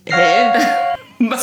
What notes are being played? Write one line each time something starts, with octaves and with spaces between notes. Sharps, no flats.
C#5 F5 F#5 F6 A#6 C7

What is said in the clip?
Hä? Was?